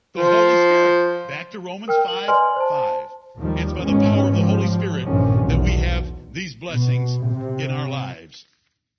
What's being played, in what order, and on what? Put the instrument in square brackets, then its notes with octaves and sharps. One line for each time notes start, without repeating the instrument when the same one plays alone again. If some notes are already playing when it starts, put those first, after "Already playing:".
[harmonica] F3 C5
[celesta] A#4 G5 F6
F#7
B4 D5 D#5 G#5 C6 F6
C5 A5
[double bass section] D#2 D#3 F3 G3
G#1 G#2 B2 G#3 C#4
F3 G3
A#1 G2 C3 D#3 F3 C#4
B1 E2
B2
C3